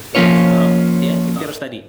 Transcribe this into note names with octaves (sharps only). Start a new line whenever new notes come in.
F3 A#3 C#4 F4 C#5